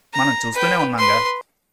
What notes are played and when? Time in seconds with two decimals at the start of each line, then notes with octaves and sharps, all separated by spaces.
0.13 A#5
0.54 B4 G5
0.98 B4 C6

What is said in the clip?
మనం చూస్తూనే ఉన్నాంగా.